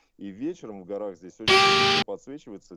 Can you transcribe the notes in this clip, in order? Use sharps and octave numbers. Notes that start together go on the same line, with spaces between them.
G#3 A#3 G4